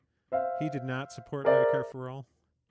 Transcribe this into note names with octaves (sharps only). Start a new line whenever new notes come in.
C5 E5 F5
G#4 A#4 C5 D5 E5